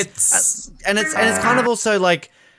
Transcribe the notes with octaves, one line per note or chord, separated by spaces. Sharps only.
D#4
F#2 G3
D3 G#3 A3 B3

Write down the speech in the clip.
It's... Uh, and it's and it's kind of also like